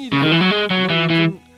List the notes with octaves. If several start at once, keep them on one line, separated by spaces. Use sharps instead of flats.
C#3
D#3
E3
F#3
G#3
F#3
E3
E3